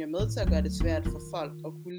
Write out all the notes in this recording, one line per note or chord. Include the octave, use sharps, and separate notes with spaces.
A2
D2 F#3
F2 E4
D#3 F4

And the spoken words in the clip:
jo med til at gøre det svært for folk at kunne